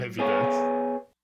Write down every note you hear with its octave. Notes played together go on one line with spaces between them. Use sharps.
B3 G#4 C#5